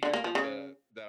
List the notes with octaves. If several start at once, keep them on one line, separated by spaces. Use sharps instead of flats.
D3
A#3
F3
C#3